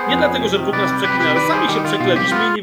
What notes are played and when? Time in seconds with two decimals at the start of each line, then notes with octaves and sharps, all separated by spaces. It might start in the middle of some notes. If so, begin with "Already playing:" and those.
Already playing: B3 G#4 C5
0.09 F2
0.25 F2
0.41 C3
0.57 D#3
0.72 C3 B4 D5
0.88 G3
1.04 C3 G4 B4
1.20 C3 G4 B4
1.36 D#3 B4 D5
1.52 G3 G#4 C5
1.68 D#3 G4
1.84 D#3 F4
2.00 B2 F4
2.16 C2 G4
2.32 B3 F4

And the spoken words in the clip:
nie dlatego, że Bóg nas przeklina, ale sami się przekleliśmy i nie